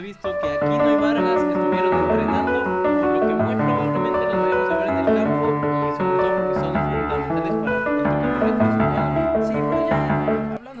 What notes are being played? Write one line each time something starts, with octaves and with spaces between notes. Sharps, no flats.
D5
D5
D3
D4
D4
F#3
D4
F#3
F#3
E2
A3
F#2
B4
F#3
D4
F#4
A3
A2
D3
D3
F#3
D5
F#3
B4
E4
F#2
A3
D3
D3
D3
A4
F#3
D5
F#3
D2
D2
A4
A4
E3
A3
B4
D4
D2
B3
A3
A2
D2
D2
E4
A3
D3
E4
D2
D2
A3